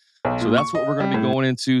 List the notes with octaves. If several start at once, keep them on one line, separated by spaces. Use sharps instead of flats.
B1
A#2
C#6
D#5
G3
A2